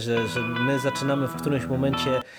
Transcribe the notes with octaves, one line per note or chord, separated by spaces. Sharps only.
E2 B4
E3 B4
E2 B4
B1
E3
E3
E2
E2
E2
B2 A4